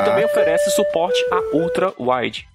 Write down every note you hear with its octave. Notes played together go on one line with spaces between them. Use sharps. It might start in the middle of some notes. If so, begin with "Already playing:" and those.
Already playing: D5
B4
A4
B4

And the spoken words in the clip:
E também oferece suporte a Ultra Wide.